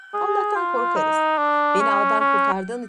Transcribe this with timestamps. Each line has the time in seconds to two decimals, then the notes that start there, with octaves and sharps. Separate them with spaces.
0.14 G#4
0.55 F4
0.96 D#4
1.38 D4
1.80 C#4
2.20 C#4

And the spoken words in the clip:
Allah'tan korkarız. Beni ağdan kurtardığın